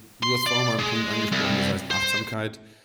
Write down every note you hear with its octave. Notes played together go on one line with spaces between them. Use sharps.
C6
D5
G#3
C2
C5